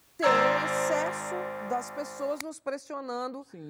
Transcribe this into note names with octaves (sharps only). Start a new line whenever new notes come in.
G#1 C5 D5 A#5 E6 G#6